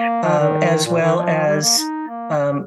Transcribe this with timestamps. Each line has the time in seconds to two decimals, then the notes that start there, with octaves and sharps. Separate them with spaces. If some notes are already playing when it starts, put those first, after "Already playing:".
Already playing: A#3
0.24 F3
0.39 D#3
0.86 A#2
1.01 D#3
1.16 F3
1.47 G3
1.62 A#3
1.78 D#4
2.08 A#3